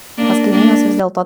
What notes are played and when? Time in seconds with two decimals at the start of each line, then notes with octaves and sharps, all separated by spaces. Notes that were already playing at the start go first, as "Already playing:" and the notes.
0.17 A#3 D4
0.52 A#3 D4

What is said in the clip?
pas kaimynus vis dėlto